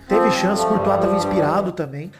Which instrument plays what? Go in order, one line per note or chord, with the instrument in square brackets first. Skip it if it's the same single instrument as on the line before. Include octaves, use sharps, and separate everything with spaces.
[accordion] F3 C4
G2
F3 A3
G2 G3
F3 G3
G2 G3
E3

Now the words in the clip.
Teve chance, Courtois tava inspirado também.